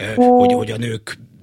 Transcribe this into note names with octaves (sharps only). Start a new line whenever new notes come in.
B3